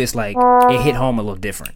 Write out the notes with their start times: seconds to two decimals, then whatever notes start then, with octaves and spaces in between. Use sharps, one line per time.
0.37 B3